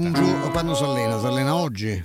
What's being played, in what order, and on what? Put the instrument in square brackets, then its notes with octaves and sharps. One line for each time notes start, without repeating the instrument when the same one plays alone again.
[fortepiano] C#3 [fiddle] E4
[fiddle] C#4
C#4